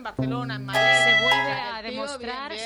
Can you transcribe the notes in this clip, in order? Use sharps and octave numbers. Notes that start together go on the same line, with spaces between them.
C3
G4 G#4 D#5 E5
G#4 A#5 B5